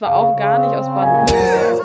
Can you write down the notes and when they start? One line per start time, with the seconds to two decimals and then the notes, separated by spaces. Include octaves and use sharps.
0.04 C#3 F5
0.29 C#3
0.53 C4
0.78 C#3
1.02 A#2 G#5
1.14 G#5
1.27 F#3 A#4
1.39 C5
1.52 A#2 C#5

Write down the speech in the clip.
war auch gar nicht aus Baden-Württemberg,